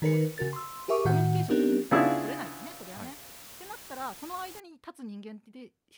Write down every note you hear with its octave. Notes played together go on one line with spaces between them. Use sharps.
D#3 D#4 A#4 B4 C#7
C#3 F#4 A#4 A6
C6 E6
G4 G#4 A#4 E5 C#6 D6
A2 D#3 F#4 E5 F#5 G6
B3 C4 D4 D#4 G4 A#4
C#3 B3 D4 E4 F4 G#4